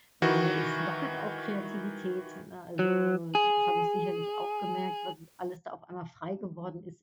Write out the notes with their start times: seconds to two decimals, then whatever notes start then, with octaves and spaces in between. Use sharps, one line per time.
0.22 D#3 E3 F#4
2.79 F#3
3.35 G#4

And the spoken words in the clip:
Äh, es lockert auch Kreativität. Also das habe ich sicherlich auch gemerkt, was alles da auf einmal frei geworden ist